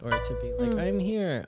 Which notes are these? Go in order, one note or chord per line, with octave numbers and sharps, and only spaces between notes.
A1 B4 D5 B5 F#6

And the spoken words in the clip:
Or to be like, Mm. I'm here.